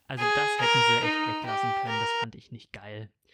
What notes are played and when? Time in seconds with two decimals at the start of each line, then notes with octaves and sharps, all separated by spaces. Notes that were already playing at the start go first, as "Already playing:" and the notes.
0.19 G#4
0.61 A#4
1.04 D#4
1.46 G4
1.89 A#4